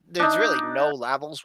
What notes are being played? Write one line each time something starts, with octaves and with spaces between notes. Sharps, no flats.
D4 D#4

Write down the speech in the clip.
There's really no levels.